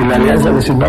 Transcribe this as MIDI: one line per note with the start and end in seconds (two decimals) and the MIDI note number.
0.09 0.54 57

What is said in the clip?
la alianza, no